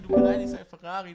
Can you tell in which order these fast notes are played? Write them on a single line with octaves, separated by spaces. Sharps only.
G4 D5 B3